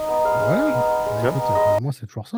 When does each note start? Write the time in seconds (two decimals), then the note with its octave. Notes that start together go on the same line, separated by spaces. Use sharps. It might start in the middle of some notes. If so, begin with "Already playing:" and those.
Already playing: D#4 D#5
0.09 B3
0.25 G#3 F5
0.41 G#3
0.57 D#4
0.74 B3
0.90 G#3
1.06 G#3
1.22 D#4
1.39 B3
1.55 G#3 D#5